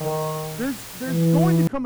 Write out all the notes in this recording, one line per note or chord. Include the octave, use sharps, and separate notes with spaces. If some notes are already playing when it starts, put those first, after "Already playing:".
Already playing: D#3
E3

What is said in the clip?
there's, there's going to come